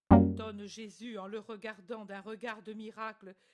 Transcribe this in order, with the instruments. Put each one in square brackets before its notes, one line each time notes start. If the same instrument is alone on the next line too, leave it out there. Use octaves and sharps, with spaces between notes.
[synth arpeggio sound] F#2 G3 A#3